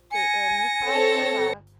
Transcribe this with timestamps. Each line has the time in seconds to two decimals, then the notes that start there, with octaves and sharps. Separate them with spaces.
0.11 G#5 A#6 C#7
0.87 C4 A4 C#5